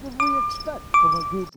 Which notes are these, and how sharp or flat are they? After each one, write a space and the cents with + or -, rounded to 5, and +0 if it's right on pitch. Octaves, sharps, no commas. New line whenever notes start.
D6 +30
D6 -10